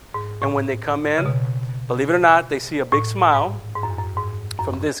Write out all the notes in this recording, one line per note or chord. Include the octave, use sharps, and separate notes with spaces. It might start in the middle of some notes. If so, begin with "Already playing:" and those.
G#2
A2
C#3
B2
A2
G#2
G#2
F#2
E2
F#2
G#2
F#2